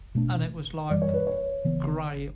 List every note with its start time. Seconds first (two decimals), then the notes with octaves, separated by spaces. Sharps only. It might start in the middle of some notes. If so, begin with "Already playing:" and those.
0.15 B2 A3 D4
0.90 F#2 E3 G3 D5
1.02 C#5
1.14 B4
1.27 C#5
1.65 C#3 E3 B3